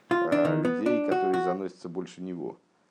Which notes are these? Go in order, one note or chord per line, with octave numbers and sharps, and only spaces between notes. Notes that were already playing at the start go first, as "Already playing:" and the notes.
F4
D4
D#3
B3
D4
F#4
F#4